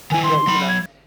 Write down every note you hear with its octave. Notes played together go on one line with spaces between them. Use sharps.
D#3 E4 G#5
C6
F#3 B5
G#6